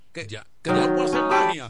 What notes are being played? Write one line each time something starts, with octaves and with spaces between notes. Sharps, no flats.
D#3 F#3
C#4 D#4
A3 G4 B4 D5